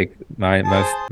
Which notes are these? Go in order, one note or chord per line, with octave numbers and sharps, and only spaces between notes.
G#4 C5 A5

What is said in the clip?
Ik, mijn, mijn,